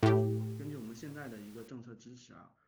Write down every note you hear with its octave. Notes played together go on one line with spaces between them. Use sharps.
A2 G4